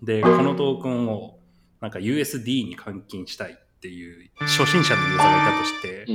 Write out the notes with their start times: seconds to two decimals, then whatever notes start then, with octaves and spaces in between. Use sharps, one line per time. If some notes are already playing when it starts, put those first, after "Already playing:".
0.23 F3 B3 F#4 A#4 C6
4.41 D3 D6 A6
5.19 D#4 D5 A5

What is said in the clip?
でこのトークンを なんか USD に換金したいっていう初心者のユーザーがいたとして、うん。